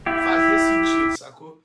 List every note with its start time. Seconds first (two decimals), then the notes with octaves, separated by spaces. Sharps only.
0.06 E4 G4